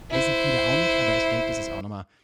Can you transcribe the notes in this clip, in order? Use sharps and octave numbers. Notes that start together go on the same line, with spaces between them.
E4 C5